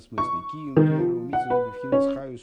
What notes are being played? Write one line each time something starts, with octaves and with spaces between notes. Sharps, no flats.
C#6
D#3
F3
F#5
B4
C#4